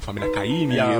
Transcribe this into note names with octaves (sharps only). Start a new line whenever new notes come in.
D#4 F#4 B4
A5
D5 D#5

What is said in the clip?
família Caymmi, E a